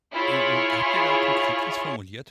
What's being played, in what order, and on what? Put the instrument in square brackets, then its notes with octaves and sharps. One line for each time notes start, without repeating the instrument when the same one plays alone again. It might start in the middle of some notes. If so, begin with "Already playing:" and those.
[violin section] E4 F4 G#4 C#5